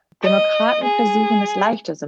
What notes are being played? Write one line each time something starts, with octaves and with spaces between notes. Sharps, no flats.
D#5
G#4